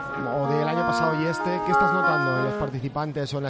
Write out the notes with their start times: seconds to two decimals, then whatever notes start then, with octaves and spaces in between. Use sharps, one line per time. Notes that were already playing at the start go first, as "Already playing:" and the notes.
Already playing: C#4
0.11 G#4
0.43 A#3
0.75 F4
1.06 D#4
1.39 G#4
1.71 C#4
2.02 F4
2.34 G#3